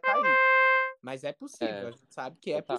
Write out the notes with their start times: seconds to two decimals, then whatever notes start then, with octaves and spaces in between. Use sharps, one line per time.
0.04 C5
0.14 D5
0.24 C5